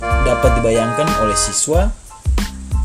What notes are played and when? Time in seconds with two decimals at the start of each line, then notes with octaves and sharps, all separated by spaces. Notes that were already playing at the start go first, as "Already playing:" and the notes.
0.02 A#3 F4 D5
0.74 D#4 G#4 G#5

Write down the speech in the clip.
dapat dibayangkan oleh siswa